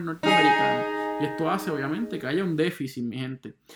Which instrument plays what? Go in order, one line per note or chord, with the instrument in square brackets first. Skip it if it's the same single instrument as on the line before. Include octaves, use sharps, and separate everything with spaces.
[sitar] D#4 G#4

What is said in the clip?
norteamericano. Y esto hace obviamente que haya un déficit, mi gente.